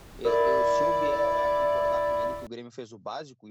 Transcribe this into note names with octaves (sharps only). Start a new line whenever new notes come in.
E4 A#4 D5